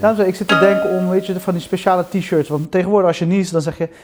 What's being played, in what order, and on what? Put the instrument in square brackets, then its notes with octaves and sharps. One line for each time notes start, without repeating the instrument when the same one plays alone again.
[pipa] C#4 D#5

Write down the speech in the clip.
Daarom ik, zit te denken om, weet je, van die speciale t-shirts. Want tegenwoordig als je niest, dan zeg je...